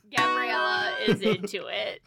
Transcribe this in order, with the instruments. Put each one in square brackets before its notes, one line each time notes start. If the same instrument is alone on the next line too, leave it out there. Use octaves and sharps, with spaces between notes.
[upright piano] B3 D#4 A#6 [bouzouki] F#4
[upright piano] D#5 F#5 B5 [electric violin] G6